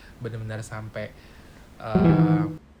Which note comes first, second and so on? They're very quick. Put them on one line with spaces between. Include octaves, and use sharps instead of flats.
F#3 G3 E3 D#3